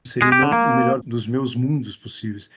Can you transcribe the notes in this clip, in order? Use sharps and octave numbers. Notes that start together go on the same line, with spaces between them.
G#3
G4
D3
A#3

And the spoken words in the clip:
Seria o, meu, o melhor dos meus mundos possíveis.